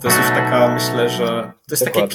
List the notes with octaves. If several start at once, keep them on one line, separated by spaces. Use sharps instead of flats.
B2 F#3 A3 D#4 F#4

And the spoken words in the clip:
To jest już taka, myślę, że to jest takie Dokładnie.